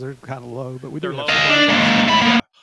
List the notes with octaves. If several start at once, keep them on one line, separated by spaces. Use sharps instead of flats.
D#5 F5
D4
G#3 A#3
A3 B5
A#3 B3